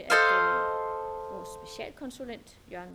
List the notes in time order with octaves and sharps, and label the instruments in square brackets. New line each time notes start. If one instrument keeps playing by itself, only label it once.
[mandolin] A4 C5 D#5 F5